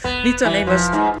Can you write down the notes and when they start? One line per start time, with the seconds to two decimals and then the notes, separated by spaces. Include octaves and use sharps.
0.04 B3
0.45 E3
0.67 F3
0.93 G#2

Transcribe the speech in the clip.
Niet alleen was het